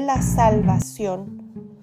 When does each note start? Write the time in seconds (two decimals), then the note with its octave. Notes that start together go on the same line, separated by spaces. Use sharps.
0.15 A#1 C3
0.48 F1 C3 F#3 A#3
0.63 A#2 D#3 F3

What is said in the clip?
la salvación.